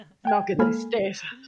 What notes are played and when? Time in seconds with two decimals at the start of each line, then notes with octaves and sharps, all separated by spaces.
0.25 F#5 G5 G#6
0.59 G#3 A#3 A4 G#5 B5 F6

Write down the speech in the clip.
No, qué tristeza.